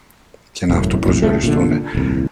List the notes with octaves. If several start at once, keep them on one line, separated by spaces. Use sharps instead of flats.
E1 F#2 A2
B1 F2 A2
C#2 C#3 G3 A3
A#2 D3
D#1 C2